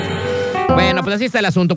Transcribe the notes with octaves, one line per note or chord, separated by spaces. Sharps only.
B4
F#4 G4
E2 C4 C5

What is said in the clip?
Bueno, pues así está el asunto.